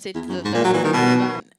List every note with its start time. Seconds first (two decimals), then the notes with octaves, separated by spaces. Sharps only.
0.15 E2
0.29 F#2
0.44 G#2
0.54 A#2
0.64 F#3
0.74 E3
0.84 D#3
0.93 B2